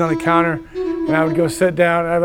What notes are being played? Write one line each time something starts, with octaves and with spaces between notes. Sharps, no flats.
E4
F#4
E4
D#4
E4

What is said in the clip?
on the counter, and I would go sit down. And I'd be